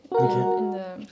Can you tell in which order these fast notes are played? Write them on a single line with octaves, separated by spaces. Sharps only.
F#4 A#4 F#5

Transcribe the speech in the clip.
Il y a une,